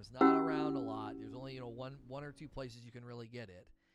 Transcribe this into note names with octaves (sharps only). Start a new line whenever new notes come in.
C#4 E4 F#4 G4 F#5 E6